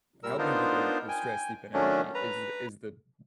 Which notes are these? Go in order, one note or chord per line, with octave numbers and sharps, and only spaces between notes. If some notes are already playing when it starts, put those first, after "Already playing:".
A#2 G3 A#4 E6
B3 D4 D#4 F4 A#4 C5
G5 G#5
D#3 F#3 A3 C#4 D4
B4 A#5